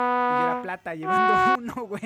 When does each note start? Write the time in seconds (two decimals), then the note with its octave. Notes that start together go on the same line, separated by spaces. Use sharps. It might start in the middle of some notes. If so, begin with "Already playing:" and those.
Already playing: B3
1.06 F#4